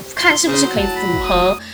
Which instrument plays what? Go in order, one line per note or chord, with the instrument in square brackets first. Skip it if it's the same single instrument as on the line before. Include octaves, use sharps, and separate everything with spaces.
[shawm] C6
[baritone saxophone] C#3 [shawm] C5
[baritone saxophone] F#3
[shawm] A5
B5
D#6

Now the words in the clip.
看是不是可以符合